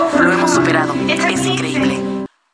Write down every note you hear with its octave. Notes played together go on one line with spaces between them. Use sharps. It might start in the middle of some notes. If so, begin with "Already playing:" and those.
Already playing: E4
F3 C4 D4
C3 E4
G3 C4
C3
G3 C4